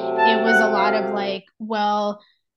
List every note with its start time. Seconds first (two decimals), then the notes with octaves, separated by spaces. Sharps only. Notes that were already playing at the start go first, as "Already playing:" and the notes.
Already playing: C3 F#3 A3
0.16 A5
0.46 F#5
0.76 F5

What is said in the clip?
it was a lot of like well